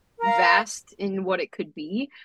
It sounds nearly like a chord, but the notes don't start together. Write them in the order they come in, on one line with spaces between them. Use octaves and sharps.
A#4 A#5 F5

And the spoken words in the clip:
vast in what it could be.